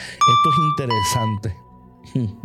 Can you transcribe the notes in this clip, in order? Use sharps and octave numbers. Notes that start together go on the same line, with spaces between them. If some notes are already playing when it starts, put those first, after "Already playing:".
D6
B5